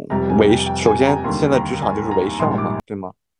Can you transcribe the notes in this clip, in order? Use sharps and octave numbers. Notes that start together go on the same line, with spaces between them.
F1 F2 C3 G3 A#5
G#5
G5
G5
G#5
A#5
D#2 D3 G3 C6
A#5
G#5
A#5
A#1 G#2 G3 C6
D6